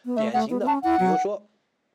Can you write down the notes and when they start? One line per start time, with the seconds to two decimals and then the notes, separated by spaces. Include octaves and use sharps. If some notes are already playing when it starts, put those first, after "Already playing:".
0.05 B3
0.17 A3 E5
0.33 A3 F#5
0.50 B3
0.62 B3
0.67 C#4 A5
0.83 E4 F#5
1.00 F#3